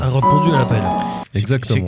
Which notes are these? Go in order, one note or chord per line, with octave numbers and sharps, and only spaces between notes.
F#3 B5
A#1
A#5
A#1
G#5
A#1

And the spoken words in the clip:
A répondu à l'appel. C'est- Exactement.